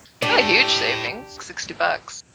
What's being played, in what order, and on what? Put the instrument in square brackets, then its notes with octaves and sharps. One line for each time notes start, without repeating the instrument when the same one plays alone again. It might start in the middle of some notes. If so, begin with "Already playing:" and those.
[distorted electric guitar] A2 [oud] D4 [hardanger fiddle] G4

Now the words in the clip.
it's not a huge savings, 60 bucks.